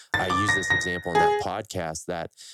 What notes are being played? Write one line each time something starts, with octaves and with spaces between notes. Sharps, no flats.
A6
D6
A#6
A#6
G#4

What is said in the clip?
I use this example in that podcast, that